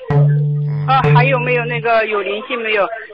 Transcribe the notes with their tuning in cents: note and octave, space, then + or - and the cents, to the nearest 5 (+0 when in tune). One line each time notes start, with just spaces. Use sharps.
D3 -5
D3 +35